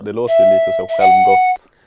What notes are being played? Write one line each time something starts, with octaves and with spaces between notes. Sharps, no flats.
E5
E5
F#5